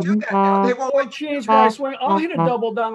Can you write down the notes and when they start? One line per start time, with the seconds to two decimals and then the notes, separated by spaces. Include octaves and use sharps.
0.32 G3
1.49 A3
2.07 G3
2.36 E3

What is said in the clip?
do um, that now, they won't change my swing. I'll hit a double down